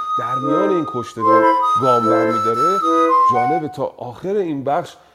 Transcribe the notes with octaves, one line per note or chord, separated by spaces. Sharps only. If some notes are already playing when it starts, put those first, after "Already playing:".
Already playing: D#6
D#4 A4 C5
E4 A4 C5 C6
B5
D#6
E6
E4 A4 C5 E6
E6
E6
E4 B4 D#6
C6
F#5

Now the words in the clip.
در میان این کشتگان گام بر میداره جالبه تا آخر این بخش